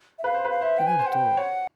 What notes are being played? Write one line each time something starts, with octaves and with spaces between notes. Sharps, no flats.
E5
B4 F5
C5
B4
F5
C5 E5
G5
G#5
C5
F#5
G5
C#5 F#5